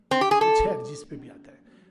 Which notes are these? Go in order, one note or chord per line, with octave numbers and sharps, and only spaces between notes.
C4
G4
G#4
A4